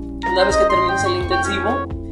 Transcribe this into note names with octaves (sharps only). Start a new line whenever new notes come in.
A#5
C5
D#5
C6
G5
C#6
G5
C#4
C#5